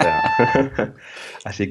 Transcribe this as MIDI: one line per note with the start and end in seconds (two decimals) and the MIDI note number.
0.03 0.58 81